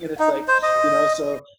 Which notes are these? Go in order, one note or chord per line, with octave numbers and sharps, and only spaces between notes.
D#4
C5
D#5